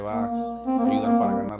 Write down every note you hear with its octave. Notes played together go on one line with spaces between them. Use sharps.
A#3
A#3
C4
A#3
C4
A#3
G3